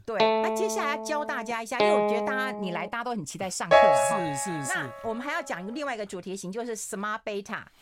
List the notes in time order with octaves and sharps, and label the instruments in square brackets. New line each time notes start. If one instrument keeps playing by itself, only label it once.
[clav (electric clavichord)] A3
G#3
[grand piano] C#5 D#5 E5 G#5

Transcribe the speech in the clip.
对，那接下来要教大家一下，因为我觉得大家你来，大家都很期待上课了哈。是是是。那我们还要讲一个另外一个主题型，就是 Smart Beta。